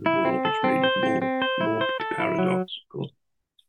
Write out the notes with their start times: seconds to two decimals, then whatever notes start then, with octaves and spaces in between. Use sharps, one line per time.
0.06 E4
0.25 C4
0.45 A4
0.64 C4
0.84 C5
1.03 C4
1.22 C4
1.42 C5
1.61 E4
1.81 C5
2.00 A4
2.20 E4
2.39 F#3